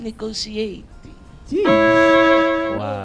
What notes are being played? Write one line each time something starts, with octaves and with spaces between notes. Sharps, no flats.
E4 C#5